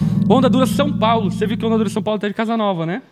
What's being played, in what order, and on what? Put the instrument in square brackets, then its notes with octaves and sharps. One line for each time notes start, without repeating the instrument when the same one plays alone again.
[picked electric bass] A#1 D#3 G3 A3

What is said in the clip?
Onda Dura São Paulo, você viu que a Onda Dura São Paulo está de casa nova, né?